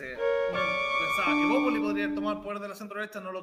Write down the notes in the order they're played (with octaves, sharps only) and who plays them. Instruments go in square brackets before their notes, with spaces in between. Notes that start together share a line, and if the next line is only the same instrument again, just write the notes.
[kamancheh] A#4 C#5
[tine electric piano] C#5 D5 F6 [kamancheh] C#6 D6
[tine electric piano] D4